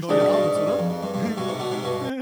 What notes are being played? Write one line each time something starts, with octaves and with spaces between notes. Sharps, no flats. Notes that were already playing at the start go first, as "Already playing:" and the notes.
G#2 C3 D4 G#4 D5
G2 B2
G2 B2
G#2
G#2
G2
F2
F2
G2
G2
G#2
G2 B2
G#2 C3
B2 D3
G#2 C3
G2 B2